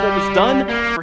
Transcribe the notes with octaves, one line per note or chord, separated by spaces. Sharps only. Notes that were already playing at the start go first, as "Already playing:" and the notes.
Already playing: G3
A#3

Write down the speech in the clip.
what was done for